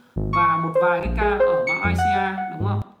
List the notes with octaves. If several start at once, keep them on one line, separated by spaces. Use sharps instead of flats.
G#1
C#6
C5
A#1
G#4
C5
C#7
F2
F#5
F#5
G#2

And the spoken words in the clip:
Và một vài cái ca ở Malaysia đúng không?